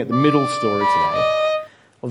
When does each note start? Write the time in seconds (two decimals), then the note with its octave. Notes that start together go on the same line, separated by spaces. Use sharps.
0.13 D5
0.81 B5
1.13 D#5